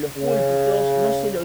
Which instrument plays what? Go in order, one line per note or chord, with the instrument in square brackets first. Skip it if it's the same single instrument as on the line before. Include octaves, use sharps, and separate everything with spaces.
[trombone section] C#3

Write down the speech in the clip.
los púlpitos no se lo